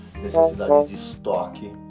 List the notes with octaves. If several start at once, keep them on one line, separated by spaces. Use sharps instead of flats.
E3
D3